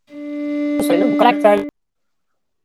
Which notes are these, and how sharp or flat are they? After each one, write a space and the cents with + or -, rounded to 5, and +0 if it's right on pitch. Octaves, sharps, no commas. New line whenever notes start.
D4 -5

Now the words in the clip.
söyledim bu karakter